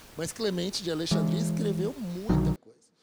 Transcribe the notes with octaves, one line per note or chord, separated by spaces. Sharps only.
E3 G#3
B1 D3 D#3 F#3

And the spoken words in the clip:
Mas Clemente de Alexandria escreveu muita coisa.